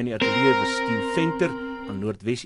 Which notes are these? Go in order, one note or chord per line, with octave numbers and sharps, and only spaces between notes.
C4 A#4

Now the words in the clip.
in die ateljee was Stew Venter aan Noordwes